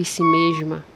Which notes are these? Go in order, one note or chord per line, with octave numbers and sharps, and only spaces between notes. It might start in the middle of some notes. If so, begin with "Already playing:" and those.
C#6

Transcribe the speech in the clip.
em si mesma,